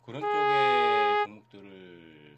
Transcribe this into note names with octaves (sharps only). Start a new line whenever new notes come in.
G#4